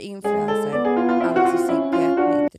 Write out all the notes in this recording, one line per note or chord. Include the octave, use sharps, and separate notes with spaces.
G#3 G#4
A4
B3 D5
G#4
F4
F4
C4 E4
F#4
F4
C#4 E4
F4
D4 F#4